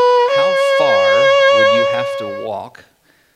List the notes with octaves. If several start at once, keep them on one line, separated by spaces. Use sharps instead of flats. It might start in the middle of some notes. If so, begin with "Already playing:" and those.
Already playing: B4
C#5